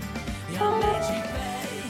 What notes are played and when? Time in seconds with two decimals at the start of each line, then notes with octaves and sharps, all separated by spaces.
0.61 G#4
0.72 A4
0.83 G#4
0.94 E5